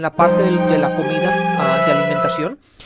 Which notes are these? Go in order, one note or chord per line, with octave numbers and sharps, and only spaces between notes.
F3 G3 D#4 C5 G5
G4 G#5
B4 E5